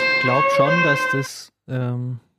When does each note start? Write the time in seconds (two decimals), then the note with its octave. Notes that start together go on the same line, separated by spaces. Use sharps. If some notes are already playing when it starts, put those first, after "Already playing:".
Already playing: C5
0.30 C#5
0.69 C5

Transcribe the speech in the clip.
ich glaube schon, dass das ähm,